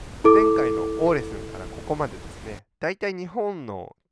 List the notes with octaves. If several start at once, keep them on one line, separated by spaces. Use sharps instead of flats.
E4 A4 D6